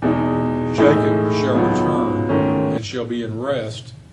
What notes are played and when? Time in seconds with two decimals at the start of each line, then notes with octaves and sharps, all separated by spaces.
0.02 E2 B2 G#3 D#4
0.78 A2 E3 G#3 D#4 A4
1.54 C#2 C#3 F#3 B3 D#4
2.29 G#2 D#3 A3 C#4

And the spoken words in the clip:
Jacob shall return and shall be in rest